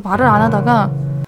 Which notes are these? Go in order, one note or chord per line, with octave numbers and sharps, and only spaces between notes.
F#2
C#3
A#2
E3